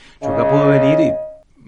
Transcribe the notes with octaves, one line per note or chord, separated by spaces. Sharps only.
C#3 D#5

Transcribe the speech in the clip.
Yo acá puedo venir y